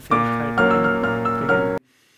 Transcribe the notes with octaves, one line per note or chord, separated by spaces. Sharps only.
A#2 D6
F#3 A#3 C#4 F6
E6
F6
A#2 F6
E6
F#3 A#3 C#4 F6